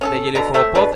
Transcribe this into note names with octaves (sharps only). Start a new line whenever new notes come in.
C#4 G#4 A4
B2 D3 A#5
A3 C4 C#5 E5
B2 D4 G#4 B4